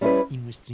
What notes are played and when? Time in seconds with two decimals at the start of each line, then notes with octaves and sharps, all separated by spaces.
0.01 G3 C#4 E4 B4